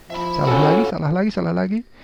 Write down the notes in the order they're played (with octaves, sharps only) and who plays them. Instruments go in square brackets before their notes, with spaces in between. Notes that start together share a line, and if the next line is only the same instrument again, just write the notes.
[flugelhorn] F3 [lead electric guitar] E5 B5
[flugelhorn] C#4 [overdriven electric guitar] F4 F#4 [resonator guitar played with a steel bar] A4